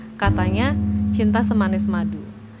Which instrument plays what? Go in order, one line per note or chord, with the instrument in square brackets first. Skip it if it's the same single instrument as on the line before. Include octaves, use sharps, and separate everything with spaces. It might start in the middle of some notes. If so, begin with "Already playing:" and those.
[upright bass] F2 G#2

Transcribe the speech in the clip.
katanya cinta semanis madu.